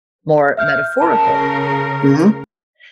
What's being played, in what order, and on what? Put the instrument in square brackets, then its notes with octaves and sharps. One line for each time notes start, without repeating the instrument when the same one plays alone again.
[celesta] E5 F6 G6
[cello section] C#3 A#4 [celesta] A5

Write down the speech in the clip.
more metaphorical. Mm-hmm.